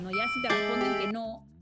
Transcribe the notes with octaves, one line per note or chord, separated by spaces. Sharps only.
E6 D7
G#3 E5 A5 D6 G6 A6 C7 F#7
G4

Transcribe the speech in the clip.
¿no? Ya si te responden que no